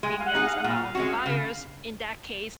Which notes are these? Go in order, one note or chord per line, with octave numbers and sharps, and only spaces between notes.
G#3 G#5
F5
F#5
D#4 G#4
F5
F#5
A#2 F5
G#3 C#4 F#4
C#3 F5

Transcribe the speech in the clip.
premiums among the buyers. In that case,